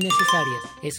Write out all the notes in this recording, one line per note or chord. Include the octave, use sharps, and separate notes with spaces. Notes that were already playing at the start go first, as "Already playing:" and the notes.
F7
D6
A6
C6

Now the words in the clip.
necesarias. Es